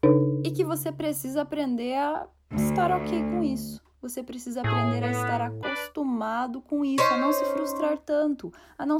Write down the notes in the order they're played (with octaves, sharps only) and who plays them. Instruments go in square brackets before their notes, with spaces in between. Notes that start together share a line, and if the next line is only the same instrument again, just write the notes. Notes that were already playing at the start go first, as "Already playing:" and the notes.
[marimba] C#3 D4 D#4 A4 B4 C#5
[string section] D2
[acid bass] A2 [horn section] G#4
[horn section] B3
D4 B4 D5
[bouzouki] C#4 D#4 C5 C#5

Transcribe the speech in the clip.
e que você precisa aprender a estar ok com isso. Você precisa aprender a estar acostumado com isso, a não se frustrar tanto, a não